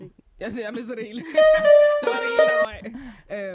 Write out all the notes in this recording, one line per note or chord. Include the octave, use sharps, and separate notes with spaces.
D#5
D5
A#4
D#5